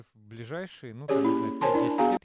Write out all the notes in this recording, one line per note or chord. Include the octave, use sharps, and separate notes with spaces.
C#4 G4 G#4 C#5 D5
A#3 E4
A#4 C5 C#5 G#5 A5 C6
D4 E4 D5
B3 F#4 G#4 F5 G#5 A#5